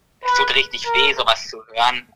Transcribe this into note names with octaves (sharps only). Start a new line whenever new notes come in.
B4
A#4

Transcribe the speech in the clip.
es tut richtig weh, sowas zu hören.